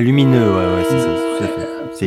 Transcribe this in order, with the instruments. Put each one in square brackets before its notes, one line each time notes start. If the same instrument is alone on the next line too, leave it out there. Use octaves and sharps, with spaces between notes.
[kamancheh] E4 A#4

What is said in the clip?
lumineux, ouais, ouais c'est ça. C'est